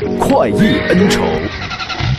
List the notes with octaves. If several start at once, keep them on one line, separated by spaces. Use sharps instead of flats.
F#3 A#3 D#4 G#4
F#3 A#3 D#4 G#4
F#3 A#3 D#4 G#4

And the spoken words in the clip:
快意恩仇。